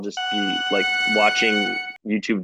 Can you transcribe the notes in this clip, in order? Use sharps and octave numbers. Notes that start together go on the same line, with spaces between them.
F#5
C#7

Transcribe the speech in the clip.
just be like watching youtube